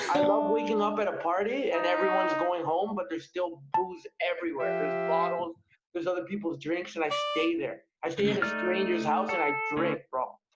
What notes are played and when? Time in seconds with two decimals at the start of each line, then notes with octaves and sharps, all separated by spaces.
0.15 D4
1.75 D#4
3.74 A5
4.59 F3 F4 G4 E5
7.11 D5
8.42 A3 D#4 D5 F6
9.29 A4
9.77 D3 A3 C#4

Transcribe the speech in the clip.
I love waking up at a party and everyone's going home, but there's still booze everywhere. There's bottles, there's other people's drinks, and I stay there. I stay in a stranger's house and I drink, bro.